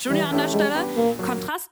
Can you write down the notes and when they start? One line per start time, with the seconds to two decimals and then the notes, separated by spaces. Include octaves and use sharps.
0.09 E3 G3
0.31 A3 C#4 E4 G4
0.53 G3 G#3
0.75 B3 D4 G4
0.97 A#2 A#3
1.19 F#3 A#3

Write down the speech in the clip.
Jr. an der Stelle. Kontrast